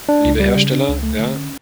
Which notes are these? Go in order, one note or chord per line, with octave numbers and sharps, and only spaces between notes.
D4
C#2
G3
C#3
D4
C#2
A3
D3
C#4